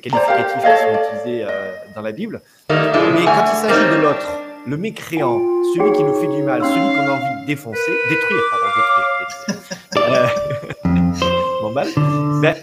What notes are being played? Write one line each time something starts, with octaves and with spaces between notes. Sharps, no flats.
C5 D5 A#5
G4 A#4 F5
A4 C#5 D#5 F5
D5
D#5
D#3 G3 A3 A#3 D#4
A2 C#3 F3 G#3 D4 E4
D3 A3 F#5 G#5
G3 A#3 C4 D4 D#4 C#5
D4
F4 G5 G#5
D#4 F#4 G#4 C#5 G5
C#4 F5 C6 E6
A#4 B4
D6
F5
C#5
D5
F2
C5
D3